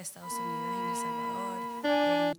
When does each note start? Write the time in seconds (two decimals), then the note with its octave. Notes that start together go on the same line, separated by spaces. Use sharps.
0.24 A#3 B5
1.84 D4 D5 G#5